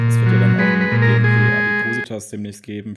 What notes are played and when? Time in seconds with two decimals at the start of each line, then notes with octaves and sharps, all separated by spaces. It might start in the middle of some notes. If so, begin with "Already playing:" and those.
Already playing: A#2
0.26 F#3
0.59 G#3 B4
0.81 B4
0.91 A#2
1.02 A#4
1.24 G#3 G#4